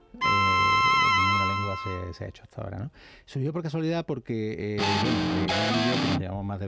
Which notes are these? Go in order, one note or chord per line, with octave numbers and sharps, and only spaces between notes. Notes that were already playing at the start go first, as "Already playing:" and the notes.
C6 E6
G2 G#3 D#4 G#5 A5
F2 D#4
B4 C5 E5 F5 G#5
B3 E5
D3 E3 A#3 C4 D4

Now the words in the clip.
eh, en ninguna lengua se, se ha hecho hasta ahora, ¿no? Surgió por casualidad porque, eh, bueno, eh, Lili y yo, que nos llevamos más de